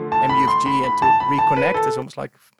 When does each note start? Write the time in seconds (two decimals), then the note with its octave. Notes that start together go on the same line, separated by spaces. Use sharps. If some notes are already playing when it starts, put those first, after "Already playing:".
Already playing: D3 F3 A3
0.12 A5
0.29 B5
0.48 C6
0.66 B5
0.84 B5
1.02 A5
1.20 B5
1.38 A5
1.57 B4
1.74 A4